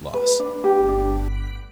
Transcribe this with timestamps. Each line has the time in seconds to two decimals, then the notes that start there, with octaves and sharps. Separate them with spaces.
0.14 B4
0.40 D4
0.64 G4
0.89 D4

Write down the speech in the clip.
loss.